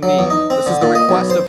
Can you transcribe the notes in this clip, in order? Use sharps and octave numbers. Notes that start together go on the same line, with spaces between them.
F#3
E2
D#4
C4
D3
A#2
D#5
B1
C5